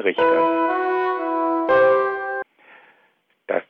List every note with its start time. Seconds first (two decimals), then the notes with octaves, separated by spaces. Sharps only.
0.18 E4 B4
0.68 F#4
1.19 E4
1.69 G4 C5